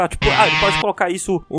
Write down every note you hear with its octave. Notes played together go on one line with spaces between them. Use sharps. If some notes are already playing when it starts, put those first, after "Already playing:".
C#3
C3
D#3